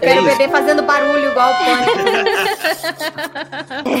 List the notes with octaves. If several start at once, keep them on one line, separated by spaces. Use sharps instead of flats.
A#5 D6
F4 G4
C#5 D5
F#5 C6
G4